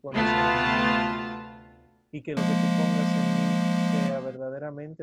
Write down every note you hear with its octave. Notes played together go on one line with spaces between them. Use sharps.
D2 C3 A3 B3 F4 A5
F3 G#3 A#3